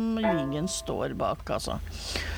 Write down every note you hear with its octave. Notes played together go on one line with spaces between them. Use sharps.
C3 E4 A5